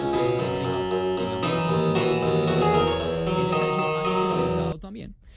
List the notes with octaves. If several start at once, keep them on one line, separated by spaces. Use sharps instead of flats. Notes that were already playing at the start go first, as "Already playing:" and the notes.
Already playing: C#2 C#4
B2
F#2
F#2
F#2
F#2
E3 D#4
D#2
E3 F#4
D#2
E2 F#4
G#4
E2 A#4
C#5
E2
F#3
D#3 D#5
D#3
F#3 D#5
E2